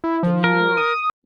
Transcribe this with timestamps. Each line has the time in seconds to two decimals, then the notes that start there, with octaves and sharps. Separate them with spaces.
0.04 E4
0.23 F3
0.44 A#4
0.77 D#6